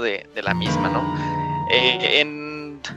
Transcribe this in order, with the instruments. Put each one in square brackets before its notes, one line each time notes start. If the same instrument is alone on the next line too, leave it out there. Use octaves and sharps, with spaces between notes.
[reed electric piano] F2 A#2 F3 [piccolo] A#5
[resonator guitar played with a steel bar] G2 D#3 B4 [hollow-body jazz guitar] D3 G#3 A#3
[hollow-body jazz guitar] C#4 F#4